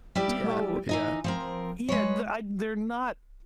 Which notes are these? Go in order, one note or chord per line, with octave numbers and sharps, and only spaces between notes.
G3 E4 G4 D5
E3 D#4 D#5
F3 C4 A#4
G#3 B4 C#5